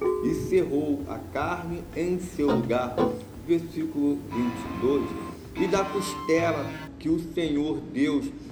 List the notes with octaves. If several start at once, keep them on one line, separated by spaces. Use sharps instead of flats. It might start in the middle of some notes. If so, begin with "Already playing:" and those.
F#4 G#4
A2 C3 A3 F#4 A#4 D#5
A1 E2 D3 E3 C4 F#4
F2 A2 B5
F#2 C6
F2 F#3 E4 A5
F2 D3 C6
A2 D#3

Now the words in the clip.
e cerrou a carne em seu lugar. Versículo 22. E da costela que o Senhor Deus